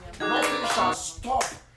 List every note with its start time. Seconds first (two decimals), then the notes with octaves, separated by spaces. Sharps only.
0.20 D#4 F#4 G#4 D6 F#6 G#6
0.36 D4 A#4 B4 A6 A#6
0.61 F5 B5 C6
0.78 B2 D#3 C#6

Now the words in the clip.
Nothing shall stop